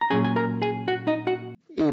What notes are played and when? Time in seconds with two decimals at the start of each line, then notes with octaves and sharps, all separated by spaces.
0.01 A#5
0.10 A#2 F#3 C#4 G#4 G#5
0.24 G#5
0.36 A#4 A#5
0.62 G#4 G#5
0.88 F#4 F#5
1.07 D#4 D#5
1.27 F#4 F#5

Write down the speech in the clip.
Y